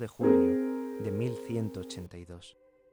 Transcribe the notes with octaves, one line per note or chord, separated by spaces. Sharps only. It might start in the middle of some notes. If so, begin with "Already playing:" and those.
C4 D#4 G#4 A#4